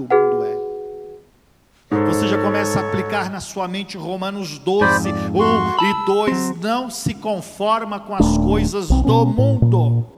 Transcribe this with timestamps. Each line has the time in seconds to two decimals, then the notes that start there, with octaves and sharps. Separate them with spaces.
0.10 F#4 G#4 B4 F#5
1.92 G#2 D#4 A4 C5 C#5
4.81 F2 G#2 C5 D5 B5
5.05 D5
5.40 F#4 C6 C#6
5.79 A5 B5 E6
6.28 F#3 C4
8.20 D#1 A3 D4
8.90 B1 C4
9.05 B2 B3 C#4
9.38 A2
9.62 A#2